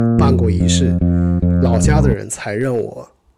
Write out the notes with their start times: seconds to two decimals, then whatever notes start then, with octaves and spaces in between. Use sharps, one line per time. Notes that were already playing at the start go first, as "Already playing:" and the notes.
Already playing: A#2
0.18 F2
0.60 F2
1.01 F2
1.42 F2
1.84 C2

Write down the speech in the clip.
办过仪式，老家的人才认我